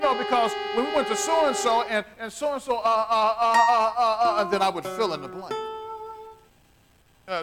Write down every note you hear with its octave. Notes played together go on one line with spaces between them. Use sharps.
G4 G#4
A#5
F4
F#3
A4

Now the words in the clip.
know, because when we went to so and so and and so and so, and then I would fill in the blank. Uh,